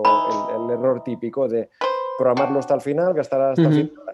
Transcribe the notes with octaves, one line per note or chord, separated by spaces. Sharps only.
E3 D#4 B5
B4 C5
C4 D4 F#4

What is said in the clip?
el, error típico de programarlo hasta el final, gastar hasta el final,